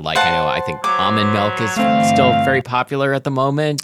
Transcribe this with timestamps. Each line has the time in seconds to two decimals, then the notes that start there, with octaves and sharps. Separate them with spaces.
0.15 C5 F#5 A5
0.84 F#3 B4 C5 D6
1.76 G2 D3 E3 A3 C4 F5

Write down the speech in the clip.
Like I know I think almond milk is still very popular at the moment.